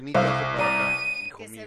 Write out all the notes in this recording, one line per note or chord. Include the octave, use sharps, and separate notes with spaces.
C2 C5 E5 F5
D5 A#5 D#7